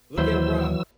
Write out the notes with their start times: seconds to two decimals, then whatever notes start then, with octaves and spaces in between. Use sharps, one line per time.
0.18 D#2 E3 F#3 E4 C5 E6